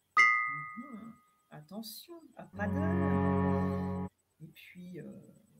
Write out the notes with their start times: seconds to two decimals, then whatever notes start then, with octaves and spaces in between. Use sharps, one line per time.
0.17 D#6 B6 C7
2.58 F#2 C#3